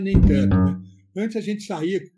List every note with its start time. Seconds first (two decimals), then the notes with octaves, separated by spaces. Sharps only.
0.14 F#2
0.23 G2
0.51 F#2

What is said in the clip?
nem tanto, né? Antes a gente saía,